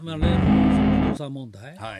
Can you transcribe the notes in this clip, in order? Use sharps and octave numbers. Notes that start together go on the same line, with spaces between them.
C#2 F#2
D1 D#3 G#3 C4